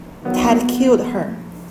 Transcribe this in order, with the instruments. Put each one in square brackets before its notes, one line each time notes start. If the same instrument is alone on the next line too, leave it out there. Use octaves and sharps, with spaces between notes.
[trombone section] D#3 F#3 [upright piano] B3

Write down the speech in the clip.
Ted killed her.